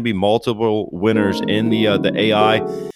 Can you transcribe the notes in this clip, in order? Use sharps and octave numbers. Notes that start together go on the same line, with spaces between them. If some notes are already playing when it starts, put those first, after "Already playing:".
A3 C#4 D#4 A#4 C5
E3 G#3 B3
E4 F#4
D3 F3 F#3 C4 C#4 D#4
F#4 G#4 A4 E5